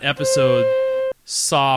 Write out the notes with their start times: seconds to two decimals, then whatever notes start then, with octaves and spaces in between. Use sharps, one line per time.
0.20 C5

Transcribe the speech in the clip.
episode saw